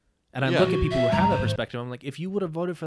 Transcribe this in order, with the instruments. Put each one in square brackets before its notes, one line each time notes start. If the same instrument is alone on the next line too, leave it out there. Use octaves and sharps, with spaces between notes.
[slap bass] A#2 F3 [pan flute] F#4
[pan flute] E5
[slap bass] F#2 F#3 G#3 [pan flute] A#5
[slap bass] G#2 D#3 A3 [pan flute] C5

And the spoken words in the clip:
and i Yeah. look at people who have that perspective i'm like if you would have voted for